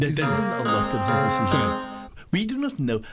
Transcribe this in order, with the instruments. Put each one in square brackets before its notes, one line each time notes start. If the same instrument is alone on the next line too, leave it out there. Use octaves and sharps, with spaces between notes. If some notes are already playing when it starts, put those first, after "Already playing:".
[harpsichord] C#3 [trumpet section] A#3
[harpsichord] G#3 D#4 [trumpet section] C4
[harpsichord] C#3
G#3 D#4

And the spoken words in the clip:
That, that isn't isn't Allah, that is a decision. Right. We do not know.